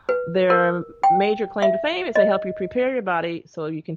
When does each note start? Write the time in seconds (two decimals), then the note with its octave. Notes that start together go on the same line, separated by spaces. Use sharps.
0.09 B4
0.50 A#4
1.03 G5
1.62 E5
2.16 D#5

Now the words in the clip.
Their major claim to fame is they help you prepare your body so you can